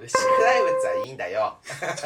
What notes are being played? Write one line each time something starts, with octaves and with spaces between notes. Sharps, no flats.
C5